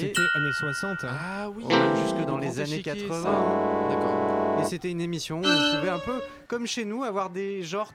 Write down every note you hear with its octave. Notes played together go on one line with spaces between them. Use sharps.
F6 F#6 A#6 E7 F#7 G7
E3 A3 A#3 C4 G4 A#4
G2 G#3 A3 E4 F#4
D4 E6 F#6 G6
C#5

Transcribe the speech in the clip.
C'était années 60. hein. Ah oui. Oh, même jusque dans le les années échiquier, 80. ça. hein. D'accord. Et c'était une émission où on pouvait un peu, comme chez nous, avoir des genres